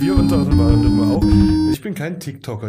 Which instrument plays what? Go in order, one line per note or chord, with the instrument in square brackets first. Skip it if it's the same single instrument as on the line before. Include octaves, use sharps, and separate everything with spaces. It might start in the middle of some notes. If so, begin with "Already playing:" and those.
Already playing: [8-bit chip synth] C#4
[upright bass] G#2
F#2
[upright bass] F2 [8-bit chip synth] D4
[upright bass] A2
G#2
G2
[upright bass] G#2 [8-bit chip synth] D#4
[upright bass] G2
F#2
F2